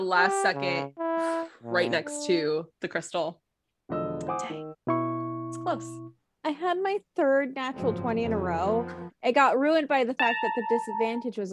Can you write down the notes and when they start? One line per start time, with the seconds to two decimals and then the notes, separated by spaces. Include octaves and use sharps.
0.16 G4
0.54 C#3
0.99 E4
1.63 A#2
2.04 D4
3.89 E1 D3 F3 D#5 E6
4.28 C5 F#5 G#5 D6 D#6
4.50 D#3
4.87 B2 E4 C#6
7.73 F#1 G#2 F3 F#3 G#3 C4
8.19 F2 C#3
8.62 D#3 F3 B3
10.19 A5 A#5